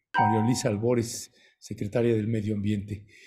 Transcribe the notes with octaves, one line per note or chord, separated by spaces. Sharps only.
F#5 G5 A#5 B5 G6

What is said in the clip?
María Luisa Albores, secretaria del Medio Ambiente.